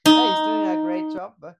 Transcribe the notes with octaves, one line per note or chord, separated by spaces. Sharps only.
D#4